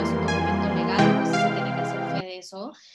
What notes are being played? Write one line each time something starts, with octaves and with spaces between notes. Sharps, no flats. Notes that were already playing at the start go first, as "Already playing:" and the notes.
Already playing: F2 E3 G3 A#3 C6
G#5
C3 E3 G#3 G5
F5